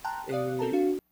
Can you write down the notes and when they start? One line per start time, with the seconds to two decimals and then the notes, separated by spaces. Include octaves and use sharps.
0.04 G5 A5 A#5 C6 F6 F#6
0.30 D5 F5 D#6 F#6
0.59 C4 A4 A#4 A5 A#5
0.72 D4 F#4 F5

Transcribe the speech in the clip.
Eh,